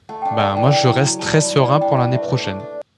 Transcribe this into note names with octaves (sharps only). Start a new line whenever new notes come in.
A3 F#5
D4 G5
F#5
D4
E3 G5
C#3 G5
F#3
F#3
G3 A5
E4
G3
G3
D4 G5
D4 F#5
A3 E5
B4
A3 C#5
D4
D4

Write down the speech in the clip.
ben moi je reste très serein pour l'année prochaine